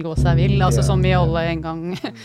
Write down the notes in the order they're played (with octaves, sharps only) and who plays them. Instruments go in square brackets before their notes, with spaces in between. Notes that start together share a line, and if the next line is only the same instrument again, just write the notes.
[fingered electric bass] C#2 B2